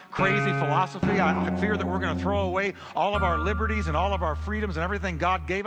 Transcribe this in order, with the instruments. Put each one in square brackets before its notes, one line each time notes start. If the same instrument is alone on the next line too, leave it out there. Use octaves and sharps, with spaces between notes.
[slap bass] C#3
F2 F#3
[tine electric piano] D#2 D6 F6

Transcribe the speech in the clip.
crazy philosophy. I, I, fear that we're going to throw away all of our liberties and all of our freedoms and everything God gave